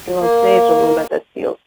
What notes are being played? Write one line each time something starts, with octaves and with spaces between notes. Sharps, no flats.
A#3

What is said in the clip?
que não seja o Lula da Silva.